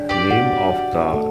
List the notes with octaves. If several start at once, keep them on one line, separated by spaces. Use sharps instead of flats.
G4 D5